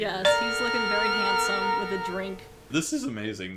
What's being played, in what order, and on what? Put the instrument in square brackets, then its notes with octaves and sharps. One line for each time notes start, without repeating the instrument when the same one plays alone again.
[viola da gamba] B3 A4 A#4 [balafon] D5 [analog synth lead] A#5 [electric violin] F6